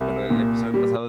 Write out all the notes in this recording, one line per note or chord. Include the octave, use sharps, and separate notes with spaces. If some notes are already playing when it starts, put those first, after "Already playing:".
Already playing: C2
A#2
G3